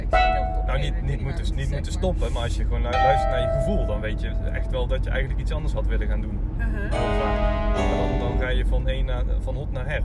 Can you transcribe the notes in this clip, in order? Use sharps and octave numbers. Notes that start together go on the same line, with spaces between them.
E5 F#5
D#5 E5 G5
G#3 D#4 D5 E5 F#5
E2 G3 D4 C#5